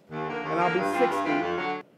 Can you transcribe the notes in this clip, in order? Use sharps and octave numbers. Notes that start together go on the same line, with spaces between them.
D#2
D3 F3 A#3
D#2
D3 F3 A#3
G2
E3 G#3 C4 F4
G2
E3 G#3 C4 F4
F2
D3 F#3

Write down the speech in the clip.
And I'll be 60